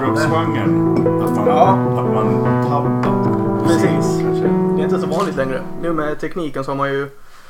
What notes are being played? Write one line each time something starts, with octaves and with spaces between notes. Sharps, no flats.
A2
A2
A2
E3
F#4
B4
B3
B4
B2
B2
A3
B2
B2
B2
B2
G3
A2
G3
A2
E3
F#4
F#4
F#3